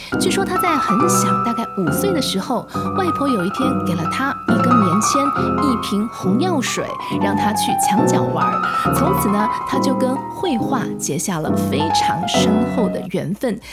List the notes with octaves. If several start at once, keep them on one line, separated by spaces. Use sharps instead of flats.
C2 A#2 G3 B3 D#4 F6
E6
D#6
E6
D6
B2 G3 B3 D6
E6
E6
F#2 D3 F3 A3 C4 F6
G2 D3 F#3 D#6
D6
D#6
D#6
D6
D#6
F6
E6
D6
G2 D#3 F#3 D#6
E6
A2 F3 A3 F6
E6
D#6
C#6
C#6
D6
D#6
E6
F2 C3 F3 G#3 F6
E6
C6
C#6
B2 G3 B3 D4
D6
C#6
C6
B5
G2 D3 F#3 A3 D4
A5
A5
G#5
A5
G#5
G5
G#5
B2 F#3 A3 C4 A5
D#6
E6
F6
E6
D#2 C#3 F3 D#6
C#6
B5
C#6
C6
B5
C6
C6
A#2 G3 C4 D#4 B5
A#5
G5
C3 D#3 G#3
G2 E3 A3
A5
G#5
G#5
F5
F#2 D3 F#3 B3 E5
D#5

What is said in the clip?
据说他在很小，大概五岁的时候，外婆有一天给了他一根棉签、一瓶红药水，让他。他去墙角玩儿，从此呢，他就跟绘画结下了非常深厚的缘分。